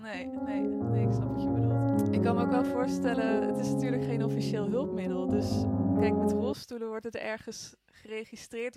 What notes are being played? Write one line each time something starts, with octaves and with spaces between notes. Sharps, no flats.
C4
C#4
G#3
A#2
C2
C#4
A#2
C#4
G#2
F#3
C#4
C#4
F#3
C4
G#3
C#3
C4
C#3
G#3
F#3
F#3
F#3
C4
G#1
G#1
F#2
G#3
G#3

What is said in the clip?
Nee, nee, nee, ik snap wat je bedoelt. Ik kan me ook wel voorstellen, het is natuurlijk geen officieel hulpmiddel. Dus kijk, met rolstoelen wordt het ergens geregistreerd.